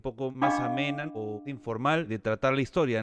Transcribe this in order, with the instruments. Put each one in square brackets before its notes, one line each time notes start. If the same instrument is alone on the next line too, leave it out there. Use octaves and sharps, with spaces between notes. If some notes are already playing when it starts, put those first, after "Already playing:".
[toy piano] D4 D#5 F5 G5 B5 D6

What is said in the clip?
poco más amena o informal de tratar la historia,